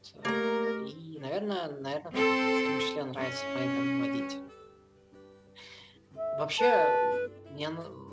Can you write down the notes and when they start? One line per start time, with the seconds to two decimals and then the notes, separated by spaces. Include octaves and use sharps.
0.25 A3 A#3 G4 A#4 A#5 D6
2.13 C4 A4 C5
3.20 C#4
6.18 E5
6.59 B4 A5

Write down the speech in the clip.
Э, и, наверное, наверное, в том числе нравится поэтому водить. Вообще, мне,